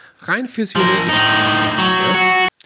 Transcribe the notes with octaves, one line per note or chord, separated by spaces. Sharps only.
F3 A#4
A2 D#4
F#3
F#4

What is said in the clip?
rein physiologisch. Ja?